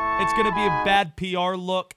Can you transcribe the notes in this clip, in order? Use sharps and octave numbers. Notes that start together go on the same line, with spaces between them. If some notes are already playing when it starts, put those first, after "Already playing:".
Already playing: A3 E4 A5 C#6
G#3 D#4 F#4 G#5 B5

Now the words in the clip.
it's going to be a bad PR look.